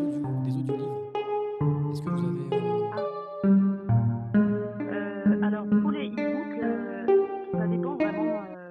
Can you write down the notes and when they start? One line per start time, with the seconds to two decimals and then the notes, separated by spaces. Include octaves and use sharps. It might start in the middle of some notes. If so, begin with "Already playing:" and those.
Already playing: D4
0.24 C3
0.69 G#4
1.15 G#4
1.61 D3
2.07 F3
2.52 G#4
2.97 D5
3.44 G3
3.89 A#2
4.34 G#3
4.80 D4
5.26 G#3
5.72 G#3
6.17 D4
6.62 A#3
7.08 G4
7.53 F3
8.00 D#4